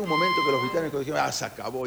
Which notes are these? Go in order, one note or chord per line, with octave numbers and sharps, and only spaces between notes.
C6